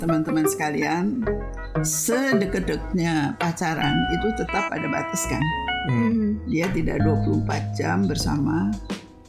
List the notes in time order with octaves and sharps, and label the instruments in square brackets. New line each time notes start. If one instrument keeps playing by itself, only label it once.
[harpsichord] E5
C4
G4
A5
G#3
D#3
D4
C3
[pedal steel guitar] F#5
E4
E4
A#5
F#5
B4
[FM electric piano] G#2 F5